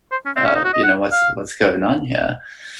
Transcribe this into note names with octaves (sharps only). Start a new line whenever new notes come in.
C5
C#4
C4
C#4
D#4
F#4
D#5
F#5
F5